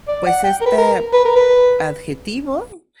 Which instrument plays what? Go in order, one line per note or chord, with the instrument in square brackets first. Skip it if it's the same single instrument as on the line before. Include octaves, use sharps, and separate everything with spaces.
[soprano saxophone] D5
F#5
G5
A#4
B4
A#4
B4
A#4
B4